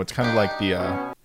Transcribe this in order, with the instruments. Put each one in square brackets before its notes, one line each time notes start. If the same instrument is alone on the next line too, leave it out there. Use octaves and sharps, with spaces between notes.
[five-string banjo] D4 D#4 G4
[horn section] B2 C#4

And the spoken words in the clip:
It's kind of like the, uh,